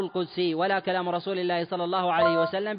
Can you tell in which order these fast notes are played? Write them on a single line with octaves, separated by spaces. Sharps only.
E5 C6 F6